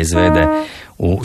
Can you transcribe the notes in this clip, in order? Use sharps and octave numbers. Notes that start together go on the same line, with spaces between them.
D#4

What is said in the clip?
izvede u